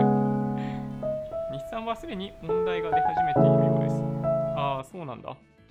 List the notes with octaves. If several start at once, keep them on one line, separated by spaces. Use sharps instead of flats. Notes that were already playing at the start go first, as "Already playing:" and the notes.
Already playing: C#3 G#3 B3 F#5
D#5
E5
A4
F#5
G#5
F#5
C#3 E3 A3 E5
E5